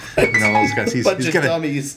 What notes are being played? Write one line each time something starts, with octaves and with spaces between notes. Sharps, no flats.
C#7
B6
C#7
G#5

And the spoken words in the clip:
you know those guys. He's, he's gonna dummies.